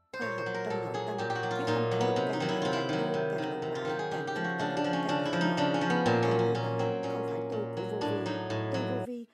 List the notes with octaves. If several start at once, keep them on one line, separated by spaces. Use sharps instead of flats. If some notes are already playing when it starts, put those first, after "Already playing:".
C5
A#2 C#5
C5
F#3
A#4
A#2 A4
F#3 G#4
A#2 G4
G4
F#4
F#3
F4
A#2 D#4
F#3
B3
C3
D#4
D#3 F#3
E4
C3 F4
E4
D#3 F#3
C3
D#3 F#3
C3
F4
D#3 F#3 G4
G#4
C#3 G4
G4
F3
F#4
C#3 D4
D4
F3
C#4
C#3 D4
E4
F3
D#4
C#3 D4
C#4
F3
B3
A#2 C4
C#4
F#3
C#4
A#2 C#4
F#3 C4
A#2 C#4
F#3
A#2
F#3
A2 D4
F#3 D#4
A2
F#3